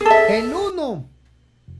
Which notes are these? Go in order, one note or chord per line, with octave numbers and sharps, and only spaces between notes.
G#4 A4 E5